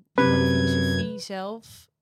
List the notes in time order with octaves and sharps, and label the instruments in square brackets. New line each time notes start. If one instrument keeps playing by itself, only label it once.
[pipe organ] F#2 G#6 [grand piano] C3 [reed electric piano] B4